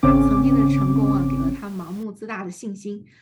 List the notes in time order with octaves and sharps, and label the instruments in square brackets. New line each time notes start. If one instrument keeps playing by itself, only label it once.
[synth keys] G#1 C#3 C4 C#4 D6